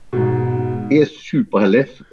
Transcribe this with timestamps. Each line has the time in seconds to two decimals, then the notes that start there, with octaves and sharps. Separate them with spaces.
0.13 G#2 B2